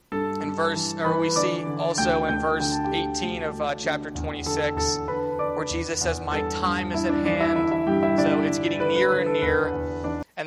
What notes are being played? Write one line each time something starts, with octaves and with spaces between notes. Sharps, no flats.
G2 A4 A5
G2
E3
E3 B4 B5
D3 D5 D6
D3
D2 G5 G6
D2 G5 G6
D3 G5
A5
G4 G5
D3
D2
D2
D3
E2
D3 A4 A5
E2 A4 A5
D3 B4 B5
D3 D5 D6
E2
E2
G2 A4 A5
G2
G2 E4 E5
D4 D5
E3 D4 D5
E4 E5
D3 E4 E5
E4 E5
G2 G4 G5
E4 E5
D3 D4 D5
G2
D3 B4
B4
D3 B4
A4
E2 B4
E2
E3 D4 D5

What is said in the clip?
in verse, or we see also in verse 18 of uh, chapter 26, where Jesus says, My time is at hand. So it's getting nearer and nearer. And